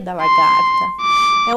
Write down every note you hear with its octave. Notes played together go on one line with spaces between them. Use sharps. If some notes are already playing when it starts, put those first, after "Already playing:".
C6
D6